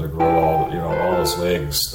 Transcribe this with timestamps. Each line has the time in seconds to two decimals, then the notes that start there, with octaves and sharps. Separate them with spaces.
0.19 E4 G4 G5 G#5
0.42 G5 G#5
0.88 A4 B4 C5
1.11 F4 A4